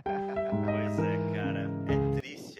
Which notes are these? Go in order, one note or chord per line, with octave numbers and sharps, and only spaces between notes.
G3 G5
E5
G#2
D#5
E3 A#4
C#3
C#2 G#4